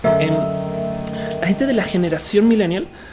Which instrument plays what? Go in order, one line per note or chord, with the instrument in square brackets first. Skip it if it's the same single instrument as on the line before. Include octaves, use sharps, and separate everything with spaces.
[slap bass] F#2 D3 F#3 [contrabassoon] D#3 [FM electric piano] A3 A#4 E5